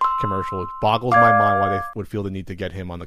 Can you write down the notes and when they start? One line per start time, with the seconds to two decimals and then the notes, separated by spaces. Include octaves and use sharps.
0.01 C6 E6
1.12 D5 F5 D6 G#6